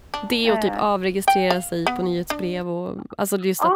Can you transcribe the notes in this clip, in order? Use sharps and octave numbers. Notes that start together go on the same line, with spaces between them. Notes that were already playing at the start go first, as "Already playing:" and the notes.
D4
G5
F5
B3
D4